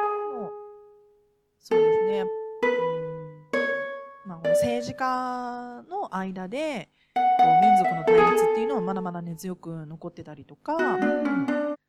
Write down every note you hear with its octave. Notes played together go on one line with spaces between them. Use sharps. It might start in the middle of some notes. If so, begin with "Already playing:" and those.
Already playing: G#4
A4
B4
C#5
D5
F#5
F#5
F#5
E5
A4
G#4
A4
F#4
D4
C#4
D4